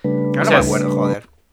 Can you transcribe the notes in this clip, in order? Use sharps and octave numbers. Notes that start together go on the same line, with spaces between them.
C#3 G3 A3 D4 B4